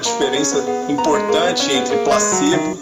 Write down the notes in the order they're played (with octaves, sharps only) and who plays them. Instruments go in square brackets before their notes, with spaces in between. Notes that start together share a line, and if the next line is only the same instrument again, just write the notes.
[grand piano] A#3 [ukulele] A#5
[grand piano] B3
[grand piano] C#4 [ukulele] G#4
[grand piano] B3
[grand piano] B3 [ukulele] G#4
[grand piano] B3
[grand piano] B3 [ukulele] A#5
[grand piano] G#3
[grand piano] A#3 [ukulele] G#4
[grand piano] B3
[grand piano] C#4 [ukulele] F#5
[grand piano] B3
[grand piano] A#3 [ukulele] G#4
[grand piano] G#3
[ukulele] B4
[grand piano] F#3
[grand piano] D#3 [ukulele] E5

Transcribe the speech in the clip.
diferença importante entre placebo